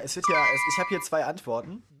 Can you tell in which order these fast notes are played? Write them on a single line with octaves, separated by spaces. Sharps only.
D6 B5 D7 C7 B6